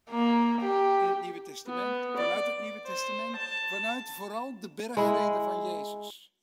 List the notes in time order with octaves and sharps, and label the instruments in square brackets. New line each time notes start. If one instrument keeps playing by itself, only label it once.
[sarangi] A#3
G4
[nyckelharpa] B3
D5
C5
A5
[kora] G#3 E4